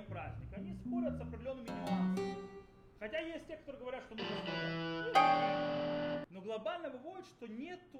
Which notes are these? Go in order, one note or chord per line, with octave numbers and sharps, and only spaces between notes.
G#1
D1
B1
G3
B1
B3
D#2
F2
F#3
G4
F3 G3
E3
E2 D4 G#4 C#5 G5